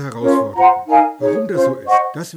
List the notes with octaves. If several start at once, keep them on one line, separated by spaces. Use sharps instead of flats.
C#4 F4 A#4 C#5
F4 C5 F#5 A#5
D#4 A#4 F5 G#5
D#4 G#4 C#5
C#4 F4 C5
C5 D#5 F#5 C#6